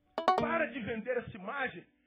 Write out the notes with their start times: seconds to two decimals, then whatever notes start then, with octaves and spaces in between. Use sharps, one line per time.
0.18 E4
0.28 F#4
0.38 A#3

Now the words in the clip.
Para de vender essa imagem